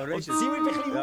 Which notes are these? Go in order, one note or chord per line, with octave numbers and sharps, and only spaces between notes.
D#4
D#4
D4